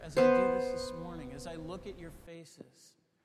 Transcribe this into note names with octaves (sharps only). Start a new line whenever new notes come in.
B3 C5